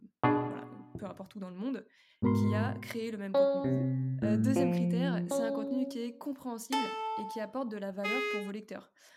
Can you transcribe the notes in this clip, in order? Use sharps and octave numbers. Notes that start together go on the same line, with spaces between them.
B2 D4 G#4
G#2 B2 A#4 B5 C6
C#4
C3
A2
F3
C#4
A4
G#4